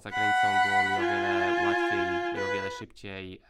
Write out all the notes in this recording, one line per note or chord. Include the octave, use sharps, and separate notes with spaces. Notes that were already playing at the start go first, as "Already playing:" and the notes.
F#5 B5
F4 G#5
B4